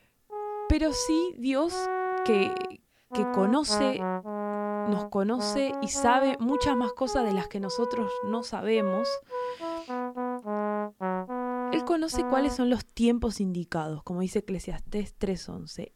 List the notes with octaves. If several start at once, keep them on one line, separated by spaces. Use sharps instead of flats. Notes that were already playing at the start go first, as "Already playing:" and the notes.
G#4
B4
F#4
B3
G#3
F#3
G#3
G#3
C#4
C#4
B4
G#4
B4
C#5
B4
E4
B3
B3
G#3
F#3
B3
B3